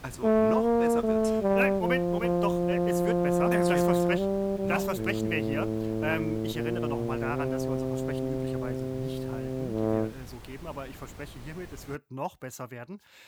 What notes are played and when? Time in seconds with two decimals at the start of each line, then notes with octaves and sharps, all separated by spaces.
0.24 A3
0.63 A#3
1.03 A3
1.42 G3
1.82 F3
2.21 F3
4.18 G3
4.58 G3
4.97 A2
6.55 A#2
7.33 C3
9.70 A2